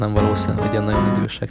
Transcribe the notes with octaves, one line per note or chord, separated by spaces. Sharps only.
F#2 G#3 A3 C4
G#3 D4
F2 B2 D#3 G3